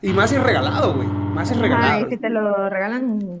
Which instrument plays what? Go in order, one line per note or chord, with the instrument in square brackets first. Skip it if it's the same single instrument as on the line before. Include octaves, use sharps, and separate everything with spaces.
[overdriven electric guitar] G2 A#2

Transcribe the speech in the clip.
Y más si es regalado, güey. Más si es regalado. Ay, si te lo regalan.